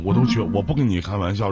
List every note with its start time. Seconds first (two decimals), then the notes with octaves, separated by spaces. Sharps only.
0.11 F3
0.17 A#3
0.23 B3
0.28 A#3